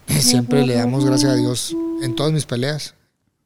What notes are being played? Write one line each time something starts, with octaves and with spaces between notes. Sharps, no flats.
B3
B3
B3
D4
E4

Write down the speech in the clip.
siempre le damos gracias a Dios en todas mis peleas